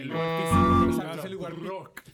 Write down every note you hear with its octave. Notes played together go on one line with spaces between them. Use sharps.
E3
F#1 F2 F#3 A#3 C#4 F4 D6